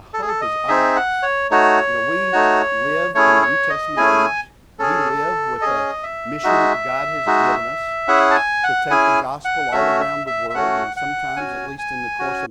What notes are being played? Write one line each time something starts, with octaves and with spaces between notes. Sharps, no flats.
A4
G#4
A4
D#5
C4 D#4 G#4 E5
F#5
C#5
A3 D#4 F#4 C#5
A3 D#4 F#4
A3 C#4 E4 G#4 C#5
C#5
D#5
A3 C#4 E4 G#4 G#5
C#4 G#4 A4
C#4 G#4 D#5
E5
G#3 D#4 F#4
G#3 D#4 F#4
C#4 E4 G#4 F#5
A5
G#5
F#5
C#4 E4 G#4 G#5
F#5
A3 C#4 F#4 E5
E5
E5
E5
A3 C#4 F#4 F#5
F#5
C#4 F#4 G#5
G#5
C#4 F#4